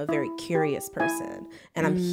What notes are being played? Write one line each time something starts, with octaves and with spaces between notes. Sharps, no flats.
E4
G4
E4 G#5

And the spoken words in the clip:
a very curious person and I'm mm.